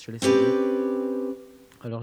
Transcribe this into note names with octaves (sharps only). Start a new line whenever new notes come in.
C4 C#4 G4 B4 D5